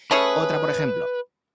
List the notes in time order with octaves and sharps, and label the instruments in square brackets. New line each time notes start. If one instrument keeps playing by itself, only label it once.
[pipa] A3 C#4 G#4 [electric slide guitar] B4